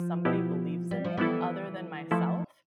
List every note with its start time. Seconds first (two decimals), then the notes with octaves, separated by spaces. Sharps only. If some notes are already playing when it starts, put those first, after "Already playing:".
Already playing: F3
0.25 B2 B3 E4 G4
0.91 G3
1.05 F3
1.17 E3 G3 B3 E4 A4
2.11 F3 A3 E4 A4